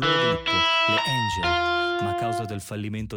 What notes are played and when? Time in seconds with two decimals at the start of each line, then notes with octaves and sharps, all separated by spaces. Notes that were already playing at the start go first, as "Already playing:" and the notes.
0.03 E3
0.48 E4
0.98 A#5
1.44 F4